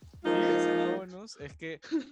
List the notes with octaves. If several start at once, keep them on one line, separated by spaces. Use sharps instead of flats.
F3 G#3 A#3 D#4 F4